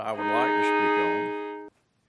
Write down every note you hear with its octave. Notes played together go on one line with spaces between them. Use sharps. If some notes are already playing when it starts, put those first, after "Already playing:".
D#4 G#4